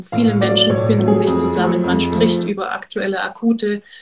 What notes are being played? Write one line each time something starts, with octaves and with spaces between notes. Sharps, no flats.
A2 F5
F#3 A3 D5
A2 C#5
F#3 A3
G#4
F2
F3 A3
F2
F3 A3